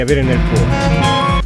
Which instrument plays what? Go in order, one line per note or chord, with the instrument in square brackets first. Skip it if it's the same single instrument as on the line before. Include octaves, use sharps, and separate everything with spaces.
[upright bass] E3 A#3 [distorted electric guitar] F3 E4
[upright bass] C2 B2
[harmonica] C#4
[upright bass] C3 [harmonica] A#3 F4
[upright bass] D#2 C#3 [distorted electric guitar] C4 C#5 [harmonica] G#5 C6
[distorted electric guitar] F3 [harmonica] C#6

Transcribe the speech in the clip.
avere nel cuore.